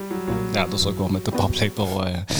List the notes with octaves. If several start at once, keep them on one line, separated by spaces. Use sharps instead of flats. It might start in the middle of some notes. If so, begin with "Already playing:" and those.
Already playing: G3
F#3
B1 A#2 F#3 A#3
G1 F#2 E3
E3 G3 B3 F#4